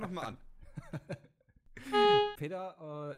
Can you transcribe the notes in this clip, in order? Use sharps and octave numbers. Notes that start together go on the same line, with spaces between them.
G#4